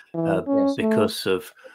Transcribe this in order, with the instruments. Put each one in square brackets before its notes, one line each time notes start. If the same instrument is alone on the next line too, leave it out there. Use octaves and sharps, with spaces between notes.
[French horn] E3
C#4
A3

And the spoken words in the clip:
uh, yes. because of